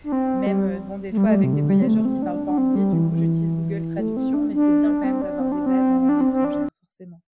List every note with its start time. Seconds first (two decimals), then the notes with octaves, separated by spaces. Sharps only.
0.04 D4
0.12 C4
0.47 G3
1.11 A3
1.17 G3
1.26 A3
1.35 G3
1.44 C3
1.53 D3
1.70 G3
1.82 C4
1.88 A3
2.05 C4
2.22 D4
2.47 D4
2.58 C4
2.75 G3
2.93 E3
3.11 E3
3.99 A3
4.17 C4
4.34 D4
4.54 D4
5.04 C4
5.22 D4
5.40 C4
5.52 D4
5.66 C4
6.00 C4
6.09 D4
6.21 C4
6.33 C4
6.44 D4